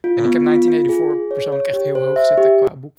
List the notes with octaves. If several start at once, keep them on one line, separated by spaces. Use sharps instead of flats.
F4
B3
F4
F4
G#4
G#4
C#5
C#5
G4
C5
E5
G4